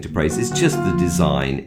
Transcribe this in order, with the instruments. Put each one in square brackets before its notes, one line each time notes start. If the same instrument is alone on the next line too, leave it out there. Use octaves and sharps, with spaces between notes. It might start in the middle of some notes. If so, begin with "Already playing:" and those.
Already playing: [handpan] D3
A#3
[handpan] F#3 [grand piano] F#4
[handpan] D3 [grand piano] F#4
[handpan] A#3 [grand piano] F4
[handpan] F3
F3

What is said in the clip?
to praise is just the design